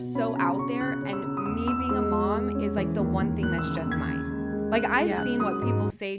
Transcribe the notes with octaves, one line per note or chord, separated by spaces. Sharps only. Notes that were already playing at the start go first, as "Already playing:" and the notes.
Already playing: B2
C#4 B5
C#3 A#5
C#4 C#6
C#3 F#6
C#4
E6
C#3
D#6
E2 E6
E2 E6
G#3 E6
G#3
G#3
C#4
E3
D#2
D#2
D#2 F#6
E6
C#3
E6
D#2 G#6
C#3
G#3
G#3
G#3 F#6
G#3
C#3 F#6
F#3 D#6
G#2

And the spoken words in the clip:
so out there, and me being a mom is like the one thing that's just mine. Like I've Yes. seen what people say